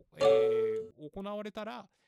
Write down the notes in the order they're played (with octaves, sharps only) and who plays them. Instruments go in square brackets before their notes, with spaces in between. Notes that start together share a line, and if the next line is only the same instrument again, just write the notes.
[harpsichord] C#4 D5 F#5 [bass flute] A4